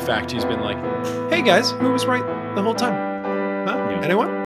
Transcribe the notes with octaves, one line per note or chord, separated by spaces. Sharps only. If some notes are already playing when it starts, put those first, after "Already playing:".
Already playing: F2 C3 E3 B3 F4
F2 C3 E3 B3 F4
A2 E3 B3
A2 E3 B3
A2 E3 B3
A2 E3 B3
G3 D4 G4 B4
G3 D4 G4 B4
G3 D4 G4 B4
G3 D4 G4 B4